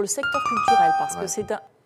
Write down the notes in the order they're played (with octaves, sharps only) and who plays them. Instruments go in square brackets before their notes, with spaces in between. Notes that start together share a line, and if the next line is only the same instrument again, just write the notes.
[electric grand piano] F6
D#6
D6
D#6
G5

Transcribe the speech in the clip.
le secteur culturel, parce Ouais. que c'est un,